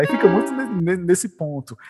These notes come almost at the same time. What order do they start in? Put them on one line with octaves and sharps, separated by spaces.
C#5 D#4 C#4 E4 G4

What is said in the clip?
Aí fica muito nesse ponto.